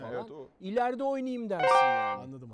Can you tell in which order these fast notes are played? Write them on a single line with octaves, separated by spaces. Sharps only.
F#5 C5 A#5 D6 G5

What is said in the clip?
falan. Evet, o- İleride oynayayım dersin yani. Anladım.